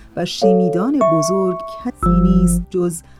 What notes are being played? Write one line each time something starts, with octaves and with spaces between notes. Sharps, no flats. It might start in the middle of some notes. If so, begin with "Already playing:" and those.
A4 C#5 F5
E5 C#6
G1 F3 E6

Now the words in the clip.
و شیمیدان بزرگ کسی نیست جز